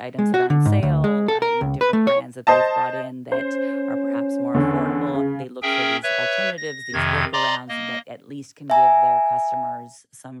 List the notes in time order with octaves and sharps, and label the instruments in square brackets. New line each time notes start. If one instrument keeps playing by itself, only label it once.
[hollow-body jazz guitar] G#3
F#4
D3
G#2
D2
G#3
A4
A#4
C#2
B4
A3
C#5
[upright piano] C5 D#5 A5
[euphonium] C#4 [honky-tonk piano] C5
[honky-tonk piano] E2 D3
C#3
[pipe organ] C#4 G#4 A#4 E5 G5
B4 C#5 E5
A#6
F2 C3 D#3 G#6
D5 D#5 A#5 C6 D6
A#3 D#5
[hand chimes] E5 G#5 A#5